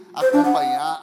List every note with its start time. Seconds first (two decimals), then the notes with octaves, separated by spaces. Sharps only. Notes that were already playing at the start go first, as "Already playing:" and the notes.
0.21 C5
0.33 D4
0.45 F#5